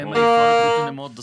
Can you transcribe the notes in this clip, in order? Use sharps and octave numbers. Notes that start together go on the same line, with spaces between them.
A#3